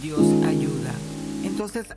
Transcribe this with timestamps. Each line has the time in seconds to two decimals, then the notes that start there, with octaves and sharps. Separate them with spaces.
0.17 D#3 G#3 C#4 F4